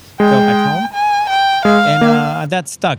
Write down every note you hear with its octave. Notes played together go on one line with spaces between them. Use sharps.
G#3 G5
G#5
G5
G#3 F5
A#3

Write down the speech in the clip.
go back home and uh, that stuck.